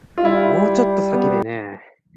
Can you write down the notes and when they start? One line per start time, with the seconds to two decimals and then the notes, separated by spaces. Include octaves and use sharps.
0.18 F4
0.24 G3 E4
1.13 B3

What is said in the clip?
もうちょっと先でね、